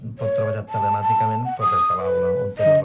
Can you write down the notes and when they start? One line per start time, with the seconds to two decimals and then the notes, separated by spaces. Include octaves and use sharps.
0.18 C#5
0.69 A5
1.01 A5
1.45 F#5
1.59 D#6
1.99 B4
2.58 D#5